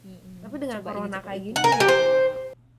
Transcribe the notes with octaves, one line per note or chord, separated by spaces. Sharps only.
F#5
A#4
G#5
G4
C5